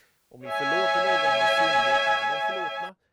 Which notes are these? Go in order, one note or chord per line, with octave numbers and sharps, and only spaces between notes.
C#5 E5 G#5